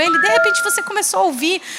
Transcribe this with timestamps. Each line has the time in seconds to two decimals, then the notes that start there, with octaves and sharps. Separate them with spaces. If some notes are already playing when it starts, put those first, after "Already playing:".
0.06 E6
0.14 G#6
0.21 A6
0.29 E5
0.36 F6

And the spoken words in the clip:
ele, de repente você começou a ouvir